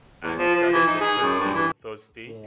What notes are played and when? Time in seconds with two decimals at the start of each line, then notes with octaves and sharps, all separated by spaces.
0.23 E2
0.37 F3
0.55 F3
0.72 E3
0.87 D#4
1.00 G#4
1.22 F#2
1.39 G2
1.54 E3